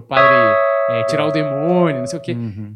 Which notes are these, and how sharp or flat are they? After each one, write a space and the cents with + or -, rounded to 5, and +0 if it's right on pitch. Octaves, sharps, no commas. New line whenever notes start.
C#5 +0 E5 +0 D#6 +0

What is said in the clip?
padre é, tirar o demônio, não sei o quê. Uhum.